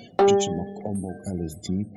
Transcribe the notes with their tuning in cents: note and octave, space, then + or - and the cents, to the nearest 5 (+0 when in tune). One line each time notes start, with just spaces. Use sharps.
G3 +25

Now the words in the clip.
przy czym obok LSD